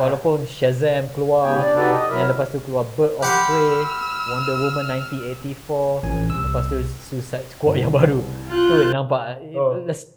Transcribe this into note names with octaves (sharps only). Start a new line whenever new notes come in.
G#2 B3 G4 G5 G#5
D4 D5
D#4 F#4 G4 A4 B4 D5
D#5
F#3 E4 A#4 E5
G4 F#5 B5 C6 E6 F6
A1 E3 C#4 G#5
C2 C3 E6
C2
F4 F#6 G6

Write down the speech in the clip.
walaupun Shazam keluar Hmm. and lepas tu keluar Bird of Prey Wonder Woman 1984 lepas tu Suicide Squad yang baru tu nampak Oh.